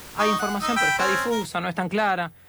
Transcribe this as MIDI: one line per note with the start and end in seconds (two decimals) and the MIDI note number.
0.19 0.37 63
0.19 0.37 85
0.39 0.55 78
0.62 0.74 63
0.62 0.74 88
0.76 0.96 79
0.76 0.96 83
0.76 0.96 88
0.99 1.24 60
0.99 1.24 61
1.30 1.40 70